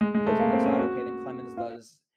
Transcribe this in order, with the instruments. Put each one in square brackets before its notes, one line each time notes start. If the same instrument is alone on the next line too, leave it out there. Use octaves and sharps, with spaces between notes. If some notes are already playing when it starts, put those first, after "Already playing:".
[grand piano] G#3
G#3
A3
A#3
C4
C#4
F#4
F4